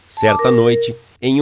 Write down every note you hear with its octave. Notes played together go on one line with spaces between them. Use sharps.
A5
D6
A#4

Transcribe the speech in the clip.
Certa noite, em